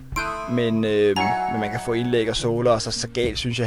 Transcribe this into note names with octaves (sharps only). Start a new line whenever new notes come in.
A3 E4 C6 D#6 F#6 G6 D7
F#3 D#4 E4 F#4 G#5 A#5 C#7